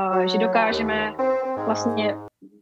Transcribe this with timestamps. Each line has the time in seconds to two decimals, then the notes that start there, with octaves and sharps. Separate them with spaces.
0.11 F#3
0.53 E3
0.70 D#2
1.18 C4
1.43 C4
1.56 G#2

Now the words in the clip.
že dokážeme vlastně,